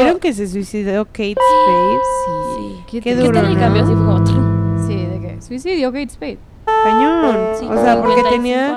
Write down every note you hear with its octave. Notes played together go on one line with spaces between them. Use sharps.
C5 B5
G#1 E3
A4
A3
A#2
B4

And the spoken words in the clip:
¿Vieron que se suicidó Kate Spade? Sí. Sí. Qué, Qué duro, tal el ¿no? cambio así fue como... trum. Sí, ¿de qué? Suicidio, Kate Spade. Cañón. Sí, o sea, porque 55 tenía